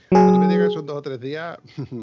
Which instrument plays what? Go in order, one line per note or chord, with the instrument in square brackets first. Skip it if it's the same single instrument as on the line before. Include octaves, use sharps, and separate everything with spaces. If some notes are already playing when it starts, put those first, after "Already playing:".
[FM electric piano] F#3 G#4